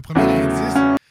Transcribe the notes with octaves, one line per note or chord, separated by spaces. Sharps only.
E2 C#3 F#3 A3
C#4